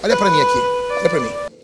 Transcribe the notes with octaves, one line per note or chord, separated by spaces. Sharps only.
B4
D5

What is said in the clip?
Olha para mim aqui, olha para mim,